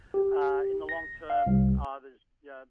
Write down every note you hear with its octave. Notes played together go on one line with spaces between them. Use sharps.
G4
A#6
F5
C2